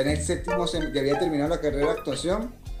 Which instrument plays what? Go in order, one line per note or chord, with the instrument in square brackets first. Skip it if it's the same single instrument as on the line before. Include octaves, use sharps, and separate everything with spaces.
[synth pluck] E2
A#4 D5 A5
D#4 G6 B6
E5 G5 G#5
F#4 A4 A#4 C5 C#6
D#6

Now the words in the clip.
en el séptimo ya había terminado la carrera de actuación.